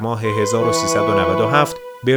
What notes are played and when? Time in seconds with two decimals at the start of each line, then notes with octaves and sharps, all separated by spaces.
0.24 B4 C6
0.61 E3 C#6